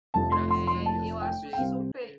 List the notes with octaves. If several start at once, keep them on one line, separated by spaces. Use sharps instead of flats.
F1 F2 F3 A3 A5
C6
C6
C6
A5
G5
G5
C2 C3 G3 C4 F5